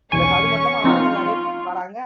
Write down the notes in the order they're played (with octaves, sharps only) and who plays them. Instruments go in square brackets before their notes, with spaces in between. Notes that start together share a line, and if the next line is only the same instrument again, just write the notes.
[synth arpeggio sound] B1 E2 G#5 [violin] C#4 C#6
[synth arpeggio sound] F3 C4 D#4 [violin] F4